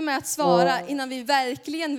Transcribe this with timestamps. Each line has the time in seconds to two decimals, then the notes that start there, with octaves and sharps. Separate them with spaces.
0.43 F3